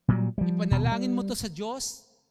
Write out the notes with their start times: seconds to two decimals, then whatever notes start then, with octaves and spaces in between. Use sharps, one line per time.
0.08 A#2 F#3 G3
0.38 F3 G3
0.71 D#1 B2
0.92 G3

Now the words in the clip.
Ipanalangin mo to sa Diyos.